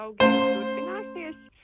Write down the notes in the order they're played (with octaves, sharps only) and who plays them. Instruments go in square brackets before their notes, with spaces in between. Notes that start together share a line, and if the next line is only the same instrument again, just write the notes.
[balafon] A3 C#4 [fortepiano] C5